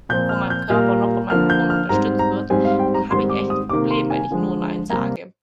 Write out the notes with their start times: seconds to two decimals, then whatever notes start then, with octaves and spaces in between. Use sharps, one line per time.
0.09 A#2 F3 C4 G6
0.29 F6
0.50 G6
0.70 A#2 G3 A#3 F6
1.30 D3 F3 A#3 F6
1.50 G6
1.70 F6
1.89 G#2 G3 C4 A#5
2.19 A#5
2.50 G#2 G3 C4 G#5
2.65 F5
2.79 G5
2.94 A#5
3.11 G#2 D#3 G3 C4 C6
3.29 D6
3.50 D#6
3.69 C3 D#3 A#3 D6
3.91 C6
4.10 G#5
4.31 D3 F3 G#3
4.90 C3 G3 A#3 A#5